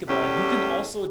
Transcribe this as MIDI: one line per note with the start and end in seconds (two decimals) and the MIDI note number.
0.08 0.84 40
0.08 0.84 45
0.08 0.84 55
0.08 0.84 61
0.08 0.84 67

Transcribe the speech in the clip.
about it. You can also